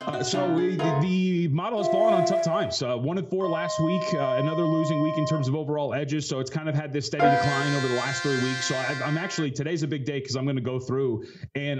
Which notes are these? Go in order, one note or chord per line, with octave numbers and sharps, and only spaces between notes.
C4 D#5
F#4
C3 G3 D4 F4 G4
G#4
G#3 A3 B3 F4 G#4 A#4
F4 E5
D#5 C6
B3 F4 G4 C5 F5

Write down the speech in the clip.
Uh, so we, the model has fallen on tough times. Uh, one and four last week, uh, another losing week in terms of overall edges. So it's kind of had this steady decline over the last three weeks. So I, am actually today's a big day because I'm going to go through and